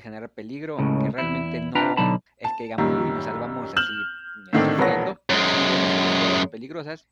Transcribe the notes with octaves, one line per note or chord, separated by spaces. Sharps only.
C#2 A2 C#3
E2 E4
D4 F4 B4 G5 A#5
B2 D3 F#3 D#4 A5 B5
A5
F#2 A#2 D#3 G3
F6 G6 E7 F#7
A2 D3 D#3 A3 C4 D4
E1 A#1 B4 C#5 A#6
F#2 G#3